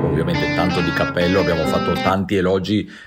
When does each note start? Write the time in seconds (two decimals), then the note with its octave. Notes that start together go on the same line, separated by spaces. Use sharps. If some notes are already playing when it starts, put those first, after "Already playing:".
Already playing: F#1 F2 C#3 E3
0.35 D4
0.70 C4
0.78 C#4
1.21 C#4
1.38 D4
1.51 C#4
1.64 A#2 G3 B3 C4
1.96 C4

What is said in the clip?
Ovviamente tanto di cappello, abbiamo fatto tanti elogi